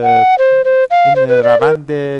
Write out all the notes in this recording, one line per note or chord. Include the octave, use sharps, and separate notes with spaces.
F#5
C5
C5
F5
C5
B4
D5
A#4